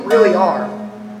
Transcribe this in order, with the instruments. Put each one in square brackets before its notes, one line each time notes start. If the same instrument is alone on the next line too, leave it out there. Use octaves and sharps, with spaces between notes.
[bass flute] G#3 [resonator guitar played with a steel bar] B3 D#5 F#5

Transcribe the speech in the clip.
really are.